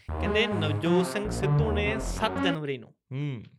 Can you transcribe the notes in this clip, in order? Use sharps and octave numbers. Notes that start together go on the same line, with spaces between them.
D#2
G#3
G#2
F3
C3
A#1
D3
D#2
C3
F1
F#2
C#4